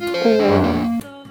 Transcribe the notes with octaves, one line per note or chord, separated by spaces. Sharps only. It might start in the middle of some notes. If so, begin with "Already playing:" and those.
Already playing: F4
C5
D4
A#3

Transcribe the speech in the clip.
嗯。嗯，